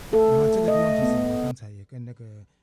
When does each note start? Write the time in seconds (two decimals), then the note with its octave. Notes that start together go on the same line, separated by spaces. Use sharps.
0.13 A3 A4
0.68 D#5
1.02 B3